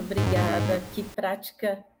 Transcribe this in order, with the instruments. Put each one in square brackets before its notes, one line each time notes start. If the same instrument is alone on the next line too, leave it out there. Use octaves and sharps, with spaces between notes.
[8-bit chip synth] G#2
F#2
G#2